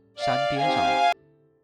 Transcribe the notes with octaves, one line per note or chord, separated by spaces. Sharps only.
D5 F5
C4 D#4 G4 F5 G#5